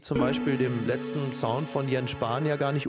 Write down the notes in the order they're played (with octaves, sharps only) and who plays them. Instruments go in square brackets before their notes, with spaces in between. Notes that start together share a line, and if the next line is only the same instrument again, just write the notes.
[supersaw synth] C#3 C#4 A4 [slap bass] B3 [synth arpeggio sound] D4 A#4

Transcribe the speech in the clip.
zum Beispiel dem letzten Sound von Jens Spahn ja gar nicht